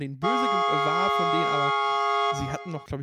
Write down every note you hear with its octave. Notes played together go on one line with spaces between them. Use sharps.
G#4 F5 C#6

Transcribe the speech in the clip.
denen böse äh, war, von denen, aber sie hatten noch, glaube